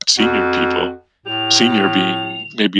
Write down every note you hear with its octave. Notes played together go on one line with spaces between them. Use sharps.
F2 F#4 A5
A2 G4 F7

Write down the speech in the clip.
senior people, senior being maybe